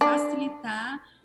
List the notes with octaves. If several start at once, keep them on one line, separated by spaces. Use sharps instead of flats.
D4